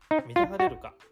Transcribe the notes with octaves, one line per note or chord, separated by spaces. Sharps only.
D#4
F4
F#4